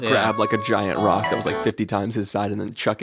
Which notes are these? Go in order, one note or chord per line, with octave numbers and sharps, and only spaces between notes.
C#5 C#6
E3 F#4
C#5 D5 B5
D2 A3 B3 F#4 G5